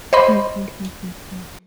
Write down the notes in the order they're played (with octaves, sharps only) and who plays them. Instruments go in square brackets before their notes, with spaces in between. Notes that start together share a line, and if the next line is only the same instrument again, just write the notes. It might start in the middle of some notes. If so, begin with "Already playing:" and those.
[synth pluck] C5 D#5 B5 C6